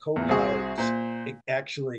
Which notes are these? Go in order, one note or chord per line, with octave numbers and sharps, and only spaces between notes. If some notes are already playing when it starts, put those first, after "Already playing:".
E2 A#2
C2 C4 F#4 G#4 C#6 D#6
A#2 C5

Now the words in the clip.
co pilots actually